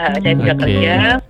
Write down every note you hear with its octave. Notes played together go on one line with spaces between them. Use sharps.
G3
C#3
C#3
C4
G2 C#5
C4
D#5